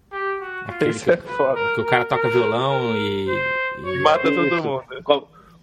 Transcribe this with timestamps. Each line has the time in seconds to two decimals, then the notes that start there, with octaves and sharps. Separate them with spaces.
0.12 G4
0.41 F#4
0.69 F4
1.27 B4
1.55 A#4
1.85 A#4
2.14 A#4
2.70 A#4
3.28 C5
3.85 C#5
4.14 C5